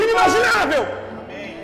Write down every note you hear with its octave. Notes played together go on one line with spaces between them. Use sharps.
F#4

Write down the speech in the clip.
inimaginável.